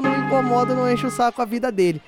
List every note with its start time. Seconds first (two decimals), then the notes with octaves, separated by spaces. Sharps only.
0.04 D3 G3 C4 G#4